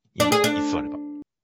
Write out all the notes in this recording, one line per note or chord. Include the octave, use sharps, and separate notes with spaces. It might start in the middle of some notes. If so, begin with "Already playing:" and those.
D4
G#4
D4